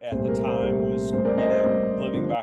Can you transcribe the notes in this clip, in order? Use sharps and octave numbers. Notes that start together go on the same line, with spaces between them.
C2 A#2 A3 C5
A#4
C5
C2 A#2 A3
A1 A2 G3 A#3 C5
A#4 D5
C5 D#5
C5
A1 A2 G3 A#3
D3 F3